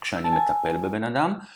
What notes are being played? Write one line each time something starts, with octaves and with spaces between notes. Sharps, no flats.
E6
A5
G#5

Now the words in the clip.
כשאני מטפל בבן אדם,